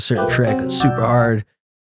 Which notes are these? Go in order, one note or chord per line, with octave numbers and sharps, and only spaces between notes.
F3 A3 A#3 G4 B4
B1 D#5
C3 F#3 C4
B1 F#4 D5 E6 G6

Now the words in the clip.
certain trick that's super hard.